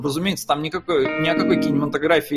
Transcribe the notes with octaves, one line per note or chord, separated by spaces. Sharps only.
D#4 A#4
F#1